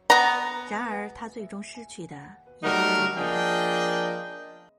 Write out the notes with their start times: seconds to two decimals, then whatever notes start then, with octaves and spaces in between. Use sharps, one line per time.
0.10 B3 A#5
2.64 F#3 G3 A3 D#4 A#4
3.17 F3 A#3 D4 G#4 D#5 G5